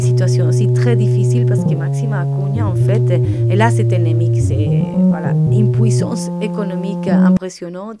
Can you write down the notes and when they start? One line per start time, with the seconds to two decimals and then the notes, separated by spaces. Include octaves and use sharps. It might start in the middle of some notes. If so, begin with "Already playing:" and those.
Already playing: B2
1.58 F3
1.66 D#3
1.73 C#3
2.56 G#2
2.67 A#2
2.80 B2
3.25 G#2
3.34 A#2
4.41 F#2
4.50 A#2
4.54 G#2
4.66 D#3
4.80 F3
4.94 F#3
5.11 F3
5.25 C#3
5.30 D#3
5.47 B2
5.74 B2
6.00 F3
7.08 F#3